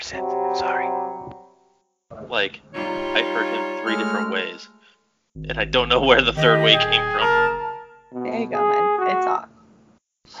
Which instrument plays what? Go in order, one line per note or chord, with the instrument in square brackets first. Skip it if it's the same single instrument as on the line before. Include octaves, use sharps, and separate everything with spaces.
[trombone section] C3 F#3 G3
[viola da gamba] G3 F4 [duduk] D#4 [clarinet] C#5
[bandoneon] G#3 F6 [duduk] A3
[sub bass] G#1
[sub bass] D#3 [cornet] G4 [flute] D#5
[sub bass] D#1 [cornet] G#4 [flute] G5
[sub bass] F#1 [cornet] A#4 [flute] A5
[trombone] B2
G#4
F#4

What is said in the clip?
sensitive. Sorry. Like I heard him three different ways. And I don't know where the third way came from. There you go, hun. It's off.